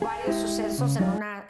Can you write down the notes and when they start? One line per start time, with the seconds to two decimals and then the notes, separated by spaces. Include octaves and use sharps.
0.02 G#4
0.27 G#3 E4 G4
0.78 C#2 C#3
0.99 E2 F#3 D#4 F4 D5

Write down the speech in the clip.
varios sucesos en una,